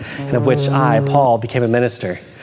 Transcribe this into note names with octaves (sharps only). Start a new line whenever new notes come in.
C#3
D3
C#3
D3
C#3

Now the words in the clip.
and of which I, Paul, became a minister.